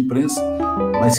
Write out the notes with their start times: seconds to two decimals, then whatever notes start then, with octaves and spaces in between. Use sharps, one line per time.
0.25 C#4 F#5
0.37 D#2 D5
0.60 E4 G#5 D#6
0.77 G3 B4
0.94 G#2 B3 D5 A5 B5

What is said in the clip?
Imprensa, mas